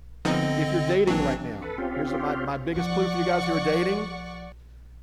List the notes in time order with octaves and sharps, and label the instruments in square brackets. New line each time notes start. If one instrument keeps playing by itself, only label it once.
[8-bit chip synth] D3 C4 D#5 [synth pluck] F3 B3 D#4
[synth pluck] A#1 F#3 [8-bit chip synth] E3 C4 D4
[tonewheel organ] A4 B4
C4 C#4 F4 G4
[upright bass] F3 [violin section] D5 F#5 C#6